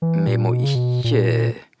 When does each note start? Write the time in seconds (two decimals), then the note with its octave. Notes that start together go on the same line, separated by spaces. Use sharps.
0.02 E3
0.27 A#2
0.52 B2
0.63 C#3
0.75 B2
1.04 A#2